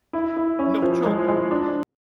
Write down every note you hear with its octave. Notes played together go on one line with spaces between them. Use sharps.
E4
E4
C#4
F3
G#3
G#3
D4